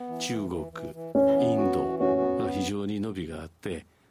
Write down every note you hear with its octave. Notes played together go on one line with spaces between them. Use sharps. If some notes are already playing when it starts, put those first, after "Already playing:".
Already playing: B3
E3
E3
E3
E3
E3
E3 C#4
B3
F#4
E3
C#4 F#4
B3
B3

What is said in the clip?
中国インドが非常に伸びがあって